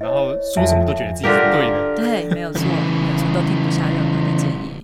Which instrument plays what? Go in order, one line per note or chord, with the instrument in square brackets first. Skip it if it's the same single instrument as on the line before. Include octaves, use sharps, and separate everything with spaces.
[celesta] E4 C5 C#5 [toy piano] D#5
[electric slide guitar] F2 [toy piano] E5 G#5 A5
[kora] D3 F4 G4 A#4
[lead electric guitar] C#3 E3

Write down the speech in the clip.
然后说什么都觉得自己是对的，对，没有错，没有错，都听不下任何的建议。